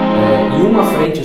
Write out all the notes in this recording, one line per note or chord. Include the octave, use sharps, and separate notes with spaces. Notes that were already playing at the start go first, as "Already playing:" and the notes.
Already playing: F3 G#3 C4 D#4
G3 C4 E4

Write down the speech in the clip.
é, em uma frente